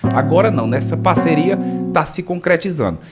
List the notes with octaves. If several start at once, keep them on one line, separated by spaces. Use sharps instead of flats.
A2 F#3 C4
B2 F#3 C4